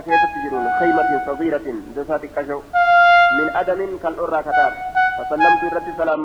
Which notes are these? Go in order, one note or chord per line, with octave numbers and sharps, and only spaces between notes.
G#5
F#5
F5
F#5
F#5
G#5